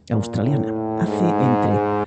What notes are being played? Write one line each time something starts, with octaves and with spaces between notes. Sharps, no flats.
A#2
A2
G#2
G#2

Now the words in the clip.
australiana hace entre